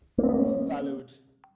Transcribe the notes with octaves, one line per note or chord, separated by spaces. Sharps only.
A#3
C4
B3
A#3
C#4